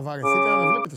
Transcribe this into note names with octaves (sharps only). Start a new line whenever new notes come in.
C#3 D6